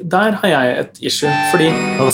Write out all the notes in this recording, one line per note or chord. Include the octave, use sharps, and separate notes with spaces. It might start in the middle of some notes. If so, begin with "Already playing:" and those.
D3 G5 A5
D#3 G3 B3 F#4 D#7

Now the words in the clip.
der har jeg et issue. Fordi Ja, Hva